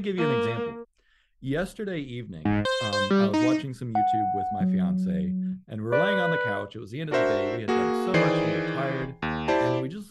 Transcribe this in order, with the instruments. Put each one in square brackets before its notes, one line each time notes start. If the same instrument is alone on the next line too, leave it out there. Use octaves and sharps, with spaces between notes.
[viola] A#3
[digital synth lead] G#2
C5
C5
G3
D#4
[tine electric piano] F#5
F#3
[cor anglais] B4 [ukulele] D5
[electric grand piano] D4 F#4 A#4 C5 E5
A#3 F#4 G#4
D#3 E3 G#4 C5 D5 C7
D#2
E4 G4 C5 D5 A5